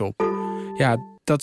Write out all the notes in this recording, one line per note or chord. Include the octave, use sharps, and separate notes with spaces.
G3 F4 A4 A5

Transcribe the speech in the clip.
op. Ja, dat